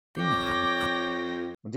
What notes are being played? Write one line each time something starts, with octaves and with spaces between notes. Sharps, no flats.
F2 C#5 G5 D6 A#6